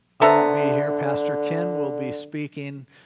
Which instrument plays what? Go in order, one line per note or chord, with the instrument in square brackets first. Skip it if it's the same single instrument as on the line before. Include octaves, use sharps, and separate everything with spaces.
[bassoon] D3 [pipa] B3 A4 A#5 [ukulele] D4 C5 E5